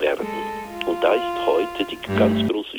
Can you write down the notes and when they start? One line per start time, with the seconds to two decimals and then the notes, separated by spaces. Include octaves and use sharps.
0.18 G#3 A4
0.70 F4
2.07 G2 A3